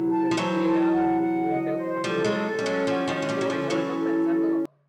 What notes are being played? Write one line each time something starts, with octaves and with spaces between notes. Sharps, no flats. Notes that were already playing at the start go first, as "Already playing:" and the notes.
Already playing: E3 F#3
A5
F3
E3 F#3 C5
A5
F#5
F#5
D#5
C5
F3 G3 A4
F#3 G#3
A4
G3 C#4
F#3 G#3
F3 G3 F#4
D#3 F3
C#4
G#3
F3 G3
F#3 A4
F3 G3
E3 F#3 C#4
A4
C#4